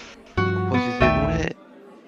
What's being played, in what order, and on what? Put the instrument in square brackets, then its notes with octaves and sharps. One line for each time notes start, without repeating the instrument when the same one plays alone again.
[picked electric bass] G2 F3 [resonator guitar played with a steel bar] F#4
[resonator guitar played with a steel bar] B3
[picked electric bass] A#1 D#2 D#3 [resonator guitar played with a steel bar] A3 E5 G5